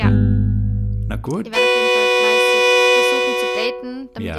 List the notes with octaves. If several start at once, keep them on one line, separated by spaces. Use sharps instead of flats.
G#1 G#2 G3 B3
F#4 B4